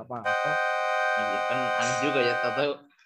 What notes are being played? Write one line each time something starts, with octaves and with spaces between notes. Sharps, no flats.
C5 D#5 F#5 G5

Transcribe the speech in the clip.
apa-apa. Iya, kan aneh juga ya. Tahu-tahu